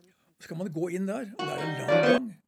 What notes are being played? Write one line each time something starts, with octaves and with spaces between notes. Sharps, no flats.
F#4
G3 D#4
G2 F3 F#3 D5
B3 C5 C#5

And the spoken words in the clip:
Så kan man gå inn der, og det er en lang gang